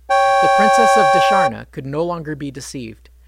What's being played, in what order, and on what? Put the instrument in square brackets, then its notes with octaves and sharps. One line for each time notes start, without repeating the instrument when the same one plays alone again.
[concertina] C#5 G5